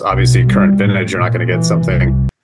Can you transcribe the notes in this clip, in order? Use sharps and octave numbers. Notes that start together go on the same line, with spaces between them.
B1
G3
A2
A#2
E3
C2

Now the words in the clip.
Obviously, current vintage, you're not going to get something